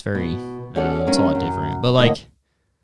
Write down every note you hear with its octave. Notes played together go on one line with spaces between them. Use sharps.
B2
C#4 F#4 G#4 A4 D5
D#3 G3 A#3 C#4 D4
F#2
A2 D3 A#3 D#5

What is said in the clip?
very I don't know, it's a lot different. But like